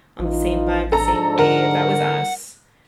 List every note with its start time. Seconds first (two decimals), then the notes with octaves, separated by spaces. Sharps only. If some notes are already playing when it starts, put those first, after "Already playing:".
0.19 A1 E3 D#4 F4
0.92 G#2 D4 A4 A#5
1.39 D3 A#4 F#5